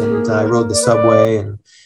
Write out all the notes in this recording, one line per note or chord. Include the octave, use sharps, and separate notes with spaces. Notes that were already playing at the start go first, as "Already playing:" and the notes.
Already playing: A#3
G#4
A#4
D5
B4
D5